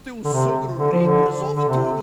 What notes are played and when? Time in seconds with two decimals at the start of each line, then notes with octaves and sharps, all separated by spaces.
0.24 D3
0.33 C3
0.78 D3
0.92 F3
1.06 D3
1.56 D3
1.68 C3